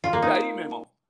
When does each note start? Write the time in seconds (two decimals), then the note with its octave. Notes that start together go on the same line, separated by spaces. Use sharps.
0.04 F4
0.13 A#3
0.22 D#4